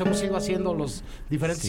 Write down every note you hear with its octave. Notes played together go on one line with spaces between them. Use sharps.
G#3 D5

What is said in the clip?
hemos ido haciendo los diferentes Sí.